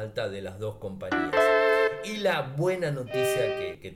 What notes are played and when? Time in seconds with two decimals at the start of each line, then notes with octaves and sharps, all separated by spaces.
1.11 D4 E4 F#4
1.33 D3 A4 C5 E5
3.10 G4 D#5